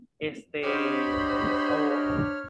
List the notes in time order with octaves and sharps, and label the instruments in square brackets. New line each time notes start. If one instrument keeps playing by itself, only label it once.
[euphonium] D4 [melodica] F#4 G4 D#5 [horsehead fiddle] C5 B5 [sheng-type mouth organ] C#5 F6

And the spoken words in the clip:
este, o,